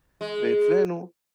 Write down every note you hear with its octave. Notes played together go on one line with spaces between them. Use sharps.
G#3